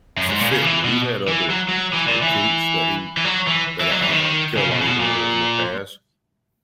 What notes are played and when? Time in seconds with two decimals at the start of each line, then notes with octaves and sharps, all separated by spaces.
0.17 F#2
0.29 G#2
0.40 A#2
0.51 C#3
0.62 E3
0.84 B2
1.28 E3
1.50 F#3
1.69 F#3
1.93 E3
2.07 A#2
2.22 E3
3.17 E3
3.24 F#3
3.47 E3
3.80 E3
3.91 F#3
4.02 E3
4.09 C#3
4.12 D#3
4.57 C#3
4.71 B2
4.81 C#3
4.87 B2
5.00 A#2